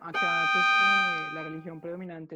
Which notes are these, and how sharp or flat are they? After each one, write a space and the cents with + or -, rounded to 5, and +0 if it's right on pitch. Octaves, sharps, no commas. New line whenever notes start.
G5 +0 D#6 -15